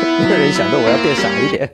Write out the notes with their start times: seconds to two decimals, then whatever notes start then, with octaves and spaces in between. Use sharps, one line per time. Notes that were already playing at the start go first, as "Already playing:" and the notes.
Already playing: B3 E4
0.25 F#3
0.55 E4
0.86 A#3 C4
1.17 G3 C#4